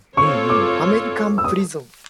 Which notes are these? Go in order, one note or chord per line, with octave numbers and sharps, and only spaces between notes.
C4 F4 A4 C#5 C#6
D6
E6
D#6